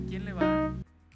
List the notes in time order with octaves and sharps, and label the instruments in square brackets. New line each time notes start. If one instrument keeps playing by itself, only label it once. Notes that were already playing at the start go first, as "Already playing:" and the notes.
Already playing: [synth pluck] C2 C3 F#3 A3
[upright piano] D#4